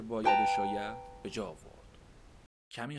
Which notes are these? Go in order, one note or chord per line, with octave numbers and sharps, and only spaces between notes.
B4 G5 A5 A#5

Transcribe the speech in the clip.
باید و شاید به جا آورد. کمی